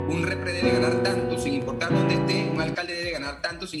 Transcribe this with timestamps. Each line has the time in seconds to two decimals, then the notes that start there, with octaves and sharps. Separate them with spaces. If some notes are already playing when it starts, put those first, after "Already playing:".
Already playing: F#2 D3 F#3 B3
0.62 A#2 F#3 B3
1.90 C#3 E3 G3